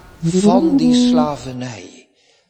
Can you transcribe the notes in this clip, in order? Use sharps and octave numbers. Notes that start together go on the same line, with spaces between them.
E3
F#3
G#3
B3
E4
C#4
B3